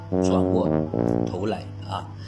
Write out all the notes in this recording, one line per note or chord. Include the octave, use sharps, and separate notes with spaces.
F#2
D#2
A#1